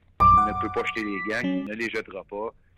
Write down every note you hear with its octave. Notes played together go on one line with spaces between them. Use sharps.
A#1 F#2 D6
F#5
B6
F#3 C#4